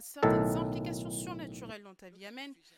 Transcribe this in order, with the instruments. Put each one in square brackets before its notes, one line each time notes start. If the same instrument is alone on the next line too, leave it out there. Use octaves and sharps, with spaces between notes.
[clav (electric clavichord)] B1 A2 D#3 A4